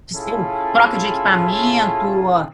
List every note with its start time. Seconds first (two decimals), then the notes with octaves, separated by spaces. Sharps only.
0.16 C#4 E4 F4 G#4 A4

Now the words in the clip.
troca de equipamento,